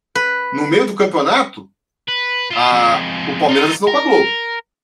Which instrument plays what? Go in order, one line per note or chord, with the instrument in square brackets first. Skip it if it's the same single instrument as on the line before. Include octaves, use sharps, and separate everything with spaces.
[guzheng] B4
[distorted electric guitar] B4
E4 F4
F2 G#3
D#4 F4
A#4